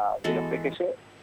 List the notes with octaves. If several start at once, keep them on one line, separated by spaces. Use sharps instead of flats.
E3 G#3 B3 F#4 A4